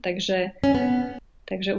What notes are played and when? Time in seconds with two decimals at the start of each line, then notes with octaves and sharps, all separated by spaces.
0.64 C#4
0.75 B3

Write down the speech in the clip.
takže Takže